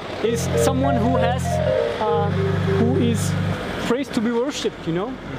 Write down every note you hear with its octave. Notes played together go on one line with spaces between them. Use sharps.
F2 C3 F3 A#4
A#4 D5
D5 F5
F5
C5 D#5
F5
D#5
D5
C5 D#5
A#4 D5
G2 D3 F3 A#4
G4
G4